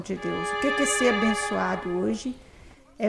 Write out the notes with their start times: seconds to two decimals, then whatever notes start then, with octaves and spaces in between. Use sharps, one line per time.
0.19 G#4 D5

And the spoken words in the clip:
de Deus. O que é ser abençoado hoje? É